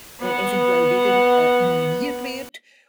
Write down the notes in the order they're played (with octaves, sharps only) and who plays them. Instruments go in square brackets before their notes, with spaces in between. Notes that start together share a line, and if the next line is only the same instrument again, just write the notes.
[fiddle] B3 F#5